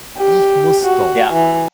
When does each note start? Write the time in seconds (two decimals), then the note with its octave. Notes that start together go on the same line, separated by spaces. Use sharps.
0.18 G4
0.86 F#4
1.33 E3